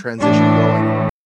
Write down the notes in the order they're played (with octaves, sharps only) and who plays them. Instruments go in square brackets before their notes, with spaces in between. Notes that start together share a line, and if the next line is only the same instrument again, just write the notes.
[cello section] A2 E3 A3 D4